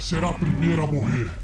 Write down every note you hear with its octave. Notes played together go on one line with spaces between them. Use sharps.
F#1 A2
F2
F#2 C3 G3
E2 E3 C#4
G#2
D3 D#3 G3 A#3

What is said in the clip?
Será a primeira a morrer.